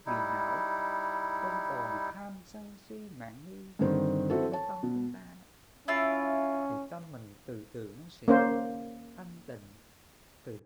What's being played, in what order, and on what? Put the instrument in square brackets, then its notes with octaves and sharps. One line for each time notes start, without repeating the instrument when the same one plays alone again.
[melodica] G3 D#4 E4
[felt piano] G2 D3 D#3 C4
F#3 C4 E4 F#4 A4
C#5 A5
B2
[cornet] C#4 [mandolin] E4 F4
[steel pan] A#3 C#4 C5